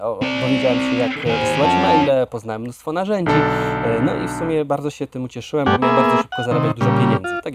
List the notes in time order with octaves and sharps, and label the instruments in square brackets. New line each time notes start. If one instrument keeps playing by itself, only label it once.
[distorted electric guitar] C4 D5
[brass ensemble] D#2 C5 [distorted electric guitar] D#3 G#4
[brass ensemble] F2 C#5 A5 [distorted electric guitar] C#4 F#4
[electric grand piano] B1 D3 D4 A4
[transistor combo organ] G2 A3 G4 D5 F#5 G#5
A#3 B3 G#4 E5
F#5
C3 D#3
A#2 C#3 G3
F4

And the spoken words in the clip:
o, dowiedziałem się jak wysyłać maile, poznałem mnóstwo narzędzi, e, no i w sumie bardzo się tym ucieszyłem, bo miałem bardzo szybko zarabiać dużo pieniędzy, tak